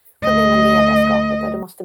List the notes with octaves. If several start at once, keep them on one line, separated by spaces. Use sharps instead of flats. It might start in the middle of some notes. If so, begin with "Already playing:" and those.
D2 D#5